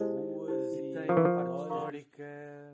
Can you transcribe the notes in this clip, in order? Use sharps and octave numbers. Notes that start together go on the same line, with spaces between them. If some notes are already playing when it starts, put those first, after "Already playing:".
Already playing: G#3 E4 G4 C5
E4 G4 C5
F3 A#4 F5 A#5 C#6
E3
F3
A#4 F5 A#5 C#6